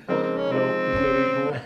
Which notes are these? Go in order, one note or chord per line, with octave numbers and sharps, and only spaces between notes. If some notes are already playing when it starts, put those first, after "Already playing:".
F2 C#3 G#3 C4 D#4 A#4
C4
C#4
F3 G#3 C4 D#4
C#4